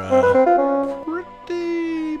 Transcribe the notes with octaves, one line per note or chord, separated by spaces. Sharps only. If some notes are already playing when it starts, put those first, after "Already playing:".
C4
B4
C4
F4
C#4